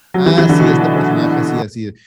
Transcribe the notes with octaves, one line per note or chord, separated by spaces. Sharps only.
F#3
E3
E3
D3
B2